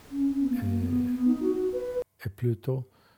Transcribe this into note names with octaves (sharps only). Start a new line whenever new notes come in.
C#4
C#4
B3
A#3
A#3
B3
B3
D#4
F#4
B4